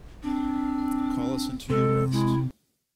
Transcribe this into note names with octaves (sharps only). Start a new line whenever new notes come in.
C4 D4
C3 G#3 A4
G#3 E4